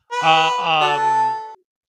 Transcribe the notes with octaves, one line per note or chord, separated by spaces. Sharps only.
B4
D4 F#4 A4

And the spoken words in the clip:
uh, um,